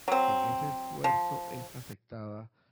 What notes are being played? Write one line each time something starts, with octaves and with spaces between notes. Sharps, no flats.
F#3 C4
F3